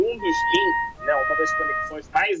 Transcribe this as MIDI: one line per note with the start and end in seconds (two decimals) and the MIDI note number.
0.22 0.89 82
1.00 1.90 75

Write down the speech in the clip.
um dos links, né, uma das conexões mais